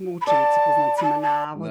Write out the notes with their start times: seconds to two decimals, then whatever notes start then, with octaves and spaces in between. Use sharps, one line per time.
0.21 B5
0.27 D5 A5
0.97 B5
1.03 A5
1.22 A5